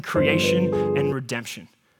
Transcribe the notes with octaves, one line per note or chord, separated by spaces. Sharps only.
G2 D3 F3 B3 C5
B4
G#4